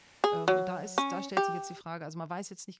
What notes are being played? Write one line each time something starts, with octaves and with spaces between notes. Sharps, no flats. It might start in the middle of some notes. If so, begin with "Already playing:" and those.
G#4
F#3
C#4
G4